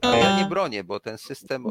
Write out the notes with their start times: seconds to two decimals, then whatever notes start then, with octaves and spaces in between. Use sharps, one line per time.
0.03 B3
0.12 A#2
0.21 G3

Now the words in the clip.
Ale ja nie bronię, bo ten system.